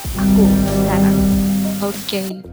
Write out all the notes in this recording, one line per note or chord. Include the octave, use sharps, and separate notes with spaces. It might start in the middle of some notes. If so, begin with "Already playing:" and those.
G#1 G3